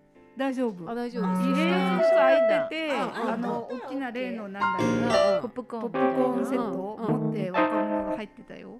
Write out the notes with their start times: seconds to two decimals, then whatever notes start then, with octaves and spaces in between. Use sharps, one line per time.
1.13 F#3
1.99 E5
4.60 A#5 C6 F6
4.79 A#1 D#2 C5
5.10 G4 D5 E5 A#5
5.94 C4 G4 C#5
7.08 D#3 A3
7.54 D#4 C5 D#5 E5 A5